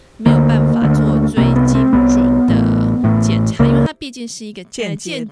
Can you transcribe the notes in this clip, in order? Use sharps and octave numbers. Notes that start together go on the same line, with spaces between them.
D2 D3 A#3
D2 D3
C2 C3 A#3
B3
C4
C2 C3 B3
A1 A2
A1 A2
C#2 C#3 A#3